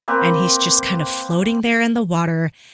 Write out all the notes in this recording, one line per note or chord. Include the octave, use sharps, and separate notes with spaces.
A#3 C4 B4 G5